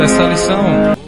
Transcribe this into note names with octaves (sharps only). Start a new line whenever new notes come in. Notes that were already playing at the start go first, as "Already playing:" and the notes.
Already playing: F3 G#3 C4
D#3 G#3 C4